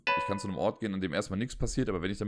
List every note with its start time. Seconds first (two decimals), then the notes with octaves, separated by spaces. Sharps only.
0.07 B4 C#5 A5 B5